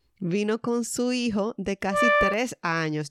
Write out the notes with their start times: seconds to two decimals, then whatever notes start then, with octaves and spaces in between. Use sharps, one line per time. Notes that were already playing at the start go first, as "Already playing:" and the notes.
1.91 D5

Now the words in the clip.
vino con su hijo de casi tres años.